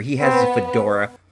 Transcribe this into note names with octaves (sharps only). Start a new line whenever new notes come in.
B3 C4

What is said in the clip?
He has a fedora,